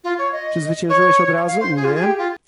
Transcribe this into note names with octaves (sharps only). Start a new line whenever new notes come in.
F4
C#5
D#5
C#5
F5
C5
G#4
F4
G#4
G4
F4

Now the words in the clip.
Czy zwyciężyłeś od razu? Nie.